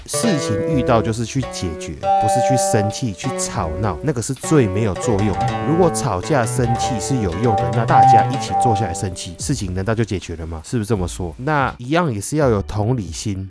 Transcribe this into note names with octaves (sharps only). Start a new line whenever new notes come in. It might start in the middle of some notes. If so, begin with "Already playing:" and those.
D3
E3
F#3
G3
F#3
F#3
F#3
E3
A2
G2
B2
A2
A2
B2
C3
G2
A2
A2
G2
B2
B2
C3
C3
B2
A2
G2